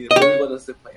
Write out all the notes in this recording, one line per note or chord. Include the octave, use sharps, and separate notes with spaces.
D#5
G4
C#5